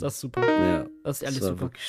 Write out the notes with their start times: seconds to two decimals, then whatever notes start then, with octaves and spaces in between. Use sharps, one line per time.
0.37 F#4
0.42 A#4
0.48 D#4